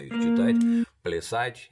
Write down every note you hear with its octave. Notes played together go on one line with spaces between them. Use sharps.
A#3 A#4